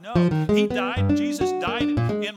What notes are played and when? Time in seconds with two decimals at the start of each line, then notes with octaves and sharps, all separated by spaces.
0.15 F3
0.31 D#3
0.49 G#3
0.70 B3
0.97 G2
1.09 D4
1.41 F#4
1.67 A#3
1.81 D4
1.97 A#2
2.09 G#3